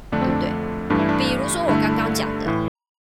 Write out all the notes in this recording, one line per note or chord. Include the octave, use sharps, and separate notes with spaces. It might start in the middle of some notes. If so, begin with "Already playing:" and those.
F2 D3 A3 D4
C4
D4
G2 E3 A3 D4
E4
D4
G2 D3 A3 E4
A2 E3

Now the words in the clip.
对不对？比如说我刚刚讲的。